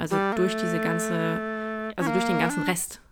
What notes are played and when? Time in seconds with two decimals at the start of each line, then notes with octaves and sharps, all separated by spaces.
0.10 G3
0.32 A#3
0.36 A3
1.98 C#4
2.07 A#3
2.49 D4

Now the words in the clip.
Also durch diese ganze, also durch den ganzen Rest.